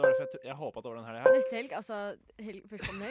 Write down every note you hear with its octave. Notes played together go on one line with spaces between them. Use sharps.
C5
C5